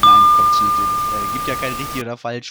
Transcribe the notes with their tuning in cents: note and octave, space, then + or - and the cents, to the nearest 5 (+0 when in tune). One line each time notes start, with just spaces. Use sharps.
D6 +40